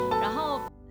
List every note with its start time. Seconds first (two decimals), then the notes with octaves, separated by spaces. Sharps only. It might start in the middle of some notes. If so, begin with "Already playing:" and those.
Already playing: B2 F#3 A3 B4 B5
0.11 A4 A5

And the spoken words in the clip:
然后。